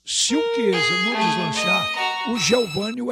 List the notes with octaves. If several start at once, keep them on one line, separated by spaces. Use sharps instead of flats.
A#4
G#4
A3 G#4
D#5 D#6
F#4 A#5
E6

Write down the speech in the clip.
se o Chiesa não deslanchar, o Gelvânio